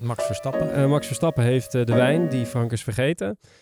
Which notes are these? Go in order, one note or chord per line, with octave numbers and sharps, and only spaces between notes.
D5 E5
F#3 A#3 C#4 E4 C#5 D#5
A#2 G3 B3 D4 C#5 D#5